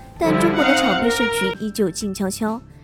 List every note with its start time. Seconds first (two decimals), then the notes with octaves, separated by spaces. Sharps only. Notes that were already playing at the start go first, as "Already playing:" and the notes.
0.24 D3 F3 G3 E4
0.58 C4 D#4 F5 F#5
1.03 A#4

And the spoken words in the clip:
但中国的炒币社群依旧静悄悄，